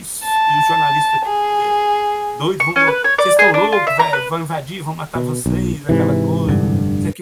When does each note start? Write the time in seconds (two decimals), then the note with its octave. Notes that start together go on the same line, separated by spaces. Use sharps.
0.24 A5
1.25 G#4
2.60 C#6
2.76 C#4
2.88 B4
3.04 C#5
3.18 D5
3.39 G#4
3.54 D4
3.72 F4
3.87 E5
3.99 A#5
4.13 B4
5.15 B2
5.46 B1
5.89 G#2 C3 E3
6.47 F1 G2 D3